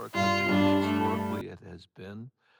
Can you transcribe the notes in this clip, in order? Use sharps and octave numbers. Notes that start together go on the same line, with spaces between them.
G2 F4
G2 D4
A3